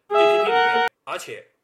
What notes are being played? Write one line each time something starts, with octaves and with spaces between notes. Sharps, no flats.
G#4 E5
A#4 F#5